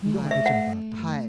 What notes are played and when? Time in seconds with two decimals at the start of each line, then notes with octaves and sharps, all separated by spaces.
0.31 E5
0.46 F#5